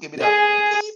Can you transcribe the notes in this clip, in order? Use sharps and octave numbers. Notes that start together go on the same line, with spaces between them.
G#4